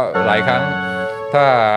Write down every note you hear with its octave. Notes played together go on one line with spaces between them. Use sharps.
F#2 A4 C#5 F#5